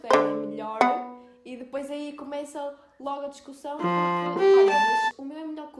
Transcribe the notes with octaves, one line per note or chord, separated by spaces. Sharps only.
D3 C5
B3 F#5
F3
G4
A5